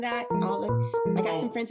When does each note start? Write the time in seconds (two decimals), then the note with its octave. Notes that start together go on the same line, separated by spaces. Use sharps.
0.12 B4
0.30 F3 G#3 A#4
0.49 A#4
0.69 A#2 B4
0.94 A#4
1.05 F3 G#3
1.19 A4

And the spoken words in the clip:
that. All the I got Oh. some friends